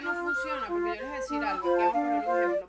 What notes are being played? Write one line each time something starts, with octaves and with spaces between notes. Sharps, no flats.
F4 F6
F6
C5
E6
F4
C5
D4 E6
F6
E6
F4 C5 B5
A5
D4 F5
F4 C5
D5